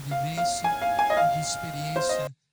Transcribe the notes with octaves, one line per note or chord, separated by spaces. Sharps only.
F5
F5
G#5
F5
G#5
D#5
F5
C5
D#5